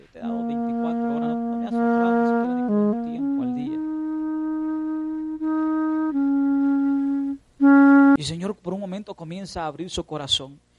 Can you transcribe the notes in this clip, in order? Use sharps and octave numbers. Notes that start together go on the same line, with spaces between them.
A#3
A#3
B3
G#3
A#3
C#4
B3
D#4
D#4
C#4
C#4